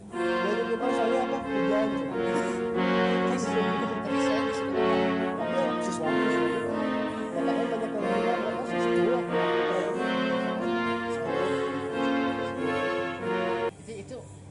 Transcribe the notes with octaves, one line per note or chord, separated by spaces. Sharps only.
F#3 A#3 F4 C5
A#3 C#4 F4 C5
C#4 A4 C5
F#3 A#3 F4 A#4
F#3 A#3 C#4 F#4 C5
F#3 A3 C#4
C#4 A4 C5
F#3 A3 C#4 F#4
F3 A#3 D#4
D#3 A3 C4 F4 A#4
A3 C4 D#4
F3 A#3 C#4
D#3 F#3 A#3 F4 C5
F3 A#3 F4
F3 A#3 D#4 F#4
F#3 A3 C4 F#4 C5
A#3 F4 A#4
C#4 F#4 A4 C5
A#3 C#4 F4 A4 C5
C4 F4 A4 C#5
F#3 A#3 F4 A#4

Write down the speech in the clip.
nggak ikut nyebrang soalnya apa hujan cuma. Tapi Kan goblok. tapi soalnya disuruh nyebrang. tapi yang siswa mah disuruh nyebrang matakan banyak yang meninggal berapa sih 10 ya update terakhir tuh Enggak tahu. Salah. Kalau Sepuluh. baru ketemu teh 10. 10 Itu itu